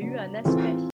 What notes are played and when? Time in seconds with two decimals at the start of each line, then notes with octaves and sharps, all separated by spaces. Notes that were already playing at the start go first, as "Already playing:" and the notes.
Already playing: C#3 F#3 B3 D4
0.45 E3 G#3 C4 F4 A4